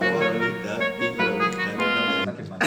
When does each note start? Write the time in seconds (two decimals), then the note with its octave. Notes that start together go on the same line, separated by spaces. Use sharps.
0.01 F#3 A#3 F#4
0.21 C#5
0.41 A#4
0.81 C#5
1.00 C#5
1.19 F#3 A#3 B4
1.40 G#4
1.58 F#4
1.78 G#3 B3 F4
2.08 A#3 C#4